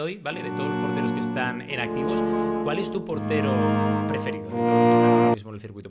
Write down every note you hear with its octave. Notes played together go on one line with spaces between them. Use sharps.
A#2 F#3 A#3 D4 F#4
D2 D3 F3 G#3
G#2 D#3 A#3
A#2 F3 A#3 D4